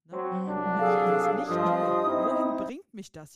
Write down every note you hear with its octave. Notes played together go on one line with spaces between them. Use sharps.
F#3 C4
C2 F#3 D4
G#4 A4 F5
G2 F3 D#5 D#6
C4 D#4 E4